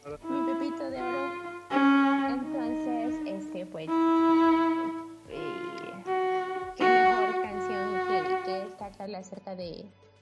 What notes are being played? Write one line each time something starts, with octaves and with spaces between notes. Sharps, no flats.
E4
F4
C#4
D#4
E4
F4
F#4
F#4
F#4